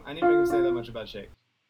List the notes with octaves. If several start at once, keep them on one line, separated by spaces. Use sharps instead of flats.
F4
F4